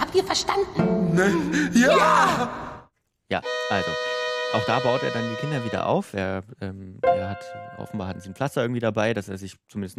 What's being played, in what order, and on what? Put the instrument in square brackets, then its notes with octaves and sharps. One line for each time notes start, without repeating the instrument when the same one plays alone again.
[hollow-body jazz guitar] F3 [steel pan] F#3 A3
[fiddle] B4 D#5
[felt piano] C5 F5